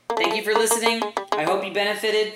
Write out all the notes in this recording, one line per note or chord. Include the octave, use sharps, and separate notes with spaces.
A#3
A3
G#3
A3
A#3
A#3
A#3
G#3
G3
G#3
G#3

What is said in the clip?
Thank you for listening. I hope you benefited.